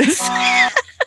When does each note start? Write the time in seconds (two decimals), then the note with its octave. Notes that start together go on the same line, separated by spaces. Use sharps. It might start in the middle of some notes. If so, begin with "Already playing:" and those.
0.19 F#3 B3